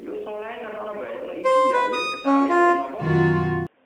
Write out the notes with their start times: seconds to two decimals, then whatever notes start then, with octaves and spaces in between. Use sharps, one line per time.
1.45 C5
1.73 B4
1.93 D#6
2.26 C#4
2.49 F4
3.00 F#2 B2 D#3 F4 F#4